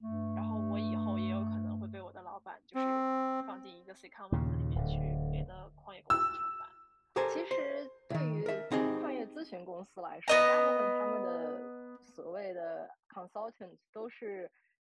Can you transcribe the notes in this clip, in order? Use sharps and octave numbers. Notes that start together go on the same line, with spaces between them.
G2 A3
C4
D#2 A#2 C#3
D1 D3
E6
G4 A4 A#4 C5 G#5
C5
C2 D#3
A#4 E5
C4 D#4 G4 G#4
B3 D#5 A#5